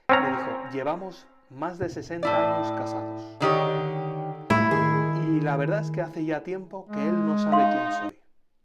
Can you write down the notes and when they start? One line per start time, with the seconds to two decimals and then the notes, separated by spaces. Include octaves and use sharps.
0.09 C4 C#4 A#5
2.23 A2 E4 D5
3.40 D3 D#3 G4 C#5
4.50 A2 A3 E4
4.71 D#3 G#4
6.89 G#3
7.52 D#4 F5 C6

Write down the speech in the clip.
me dijo, llevamos más de 60 años casados. Y la verdad es que hace ya tiempo que él no sabe quién soy